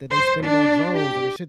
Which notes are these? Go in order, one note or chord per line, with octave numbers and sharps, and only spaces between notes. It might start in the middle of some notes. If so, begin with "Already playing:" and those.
C5
D4
G4